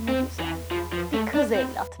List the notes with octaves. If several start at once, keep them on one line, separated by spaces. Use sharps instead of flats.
C4
E3
F3
F3
A3
D4
C4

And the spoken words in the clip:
mi güzel bir kız evlat